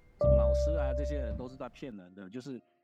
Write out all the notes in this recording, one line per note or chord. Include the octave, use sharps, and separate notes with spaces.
C2 D5